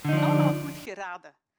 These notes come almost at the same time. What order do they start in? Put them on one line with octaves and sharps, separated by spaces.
D3 D#4 F3 D4